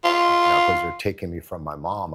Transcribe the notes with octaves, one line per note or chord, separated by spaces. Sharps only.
F4